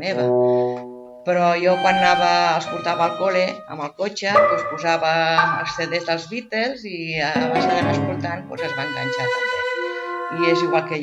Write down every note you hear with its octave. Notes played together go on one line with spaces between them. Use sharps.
B2
F3
G5
D#5
D5 D6 D#6 B6
A5 D6 G6
B3
A3 C#4 F4 F#4
C5
G#2 D3 C#4
B4
F4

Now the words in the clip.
meva. Però jo quan anava, els portava al col·le, amb el cotxe, doncs posava els CDs dels Beatles i a base d'anar escoltant doncs es va enganxar també. I és igual que